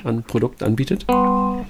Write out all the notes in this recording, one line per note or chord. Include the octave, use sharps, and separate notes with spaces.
G3 B3 C6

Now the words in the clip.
an Produkt anbietet?